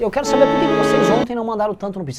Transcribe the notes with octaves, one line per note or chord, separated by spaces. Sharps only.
D#3 A3 C#4 E4 A4
G#4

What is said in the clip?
Eu quero saber por que, que vocês ontem não mandaram tanto no Pix.